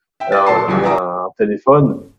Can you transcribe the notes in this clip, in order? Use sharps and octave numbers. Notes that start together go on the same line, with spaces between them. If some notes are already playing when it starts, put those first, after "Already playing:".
E5 G5
B4 D5 D6 A6
A#2 A4 A5 C6 C7
A#1 C#3 E3 F#3 G4 G#5
D5 E5 F#5 A#5 D6 D#6